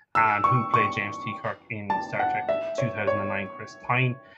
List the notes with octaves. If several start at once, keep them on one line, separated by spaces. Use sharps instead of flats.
E6
C#6
C#6
A5
F#5
E5
C#5
C#5